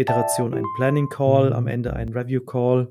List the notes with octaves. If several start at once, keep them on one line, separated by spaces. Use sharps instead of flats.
D5 E5 G5 A5
E4 G4
C6
A#2
B1